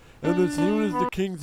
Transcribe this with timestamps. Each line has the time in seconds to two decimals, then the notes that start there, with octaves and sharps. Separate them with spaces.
0.25 D4
0.58 D4
0.93 B3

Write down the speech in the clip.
and as soon as the kings